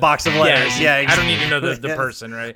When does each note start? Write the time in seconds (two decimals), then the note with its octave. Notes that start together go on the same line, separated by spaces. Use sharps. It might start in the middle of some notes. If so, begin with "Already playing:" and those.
0.26 G#2
0.56 C#3
0.68 B2
1.08 C#3
1.19 B2
1.29 G#2
1.39 B2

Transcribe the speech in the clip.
box of letters. Yeah, I don't need to know the, the person, right?